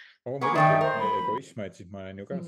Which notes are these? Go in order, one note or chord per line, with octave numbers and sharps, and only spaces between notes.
A#3 B3 G#4 C#6
D#3 A3 D#4 D5 E5 G5
A#4 C5
B5